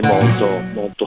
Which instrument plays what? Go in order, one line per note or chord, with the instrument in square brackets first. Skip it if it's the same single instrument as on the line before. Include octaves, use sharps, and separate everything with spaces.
[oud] D3
E3
A#2
F#3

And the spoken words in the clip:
molto, molto